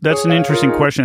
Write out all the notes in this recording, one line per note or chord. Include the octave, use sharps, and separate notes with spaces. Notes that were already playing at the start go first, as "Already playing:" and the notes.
G#4 C#5
C#5 F5
F4 A#4
D#4 G#4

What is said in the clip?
That's an interesting question.